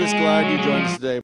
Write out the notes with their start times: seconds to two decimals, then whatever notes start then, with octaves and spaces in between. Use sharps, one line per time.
0.01 G#3
0.43 F#3
0.58 G#3
0.72 F3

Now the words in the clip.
just glad you joined us today.